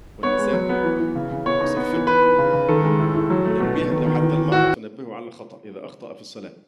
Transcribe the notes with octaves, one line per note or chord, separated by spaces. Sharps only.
B3 C#5
G#3
F#3
B3
E3
E3
C#3
C#3
B3 C#5
D#4
B3
E3
E3 B4
D#4
C#3
C#3
D#3 A4
G#3
A2
A2
F#3
A3
B2
B2
D#3
D#3
E3
E3
A2 F#4